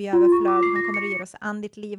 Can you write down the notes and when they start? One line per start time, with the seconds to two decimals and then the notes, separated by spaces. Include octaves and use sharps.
0.13 F4
0.32 C#6
0.48 D6
0.63 C7
0.76 A#6
0.94 C#7